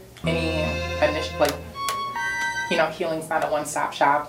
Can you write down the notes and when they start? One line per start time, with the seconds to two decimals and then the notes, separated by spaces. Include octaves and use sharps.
0.24 E2 F4 C5
1.75 C#6
2.16 A#5 G6 B6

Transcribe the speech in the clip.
any initial like you know healing's not a one-stop shop.